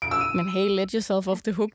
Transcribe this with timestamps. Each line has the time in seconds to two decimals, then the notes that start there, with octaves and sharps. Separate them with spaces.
0.02 D7
0.11 E6
0.21 D#7